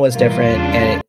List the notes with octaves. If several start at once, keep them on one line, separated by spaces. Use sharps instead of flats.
A2 E3 G3 A#3 F4
E2 C#3 G3 D4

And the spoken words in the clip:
was different and it,